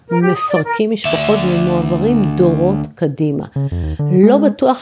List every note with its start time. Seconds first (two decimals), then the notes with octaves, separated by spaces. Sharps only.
0.08 A#4
0.20 G4
0.34 D#6
0.48 D5
0.65 A#4
1.05 D2 E5
3.56 C#3
3.72 F2
3.83 D#2
3.99 D3
4.23 G#3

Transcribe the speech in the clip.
מפרקים משפחות ומועברים דורות קדימה. לא בטוח